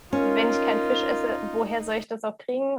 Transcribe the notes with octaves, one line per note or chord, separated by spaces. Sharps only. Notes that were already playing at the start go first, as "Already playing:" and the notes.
C#4 D#4 F4 A#4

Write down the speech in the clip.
wenn ich keinen Fisch esse, woher soll ich das auch kriegen?